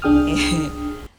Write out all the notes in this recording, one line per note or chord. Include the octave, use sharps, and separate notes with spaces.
C2 D4 G#4 G5 D#6 F6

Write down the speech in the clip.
えー、